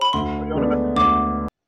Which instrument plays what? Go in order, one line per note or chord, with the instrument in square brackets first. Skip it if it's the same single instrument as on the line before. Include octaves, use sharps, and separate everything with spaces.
[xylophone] B5
[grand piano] D2 [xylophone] C6
[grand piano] D3 G#3 B3 D4
[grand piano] D2 [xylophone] D6